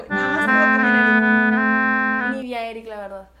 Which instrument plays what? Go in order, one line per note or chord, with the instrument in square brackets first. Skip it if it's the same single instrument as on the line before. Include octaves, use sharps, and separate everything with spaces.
[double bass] G3 [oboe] D4
[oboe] D4
[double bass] A3 [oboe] C4
[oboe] C4
B3
B3
B3
C4
B3